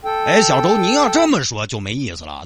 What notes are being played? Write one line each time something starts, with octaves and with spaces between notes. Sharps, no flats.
A4 G5